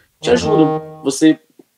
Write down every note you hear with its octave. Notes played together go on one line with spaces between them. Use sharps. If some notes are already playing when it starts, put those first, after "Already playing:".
D#3
F2
F3
F2
D#3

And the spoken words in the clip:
te ajudam. Você